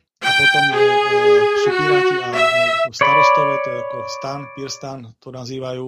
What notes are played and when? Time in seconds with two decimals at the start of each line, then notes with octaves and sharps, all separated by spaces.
0.24 G5
0.75 G#4
1.71 F#4
2.36 E5
3.01 C#5 D5 B5